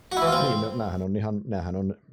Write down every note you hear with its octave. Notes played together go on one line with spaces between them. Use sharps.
F#4
E4
E3
F4
C4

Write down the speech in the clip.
Niin, no, näähän on ihan, näähän on